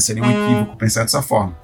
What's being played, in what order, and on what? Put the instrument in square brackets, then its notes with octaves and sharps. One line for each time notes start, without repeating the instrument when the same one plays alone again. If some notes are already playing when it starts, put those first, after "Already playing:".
[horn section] G#3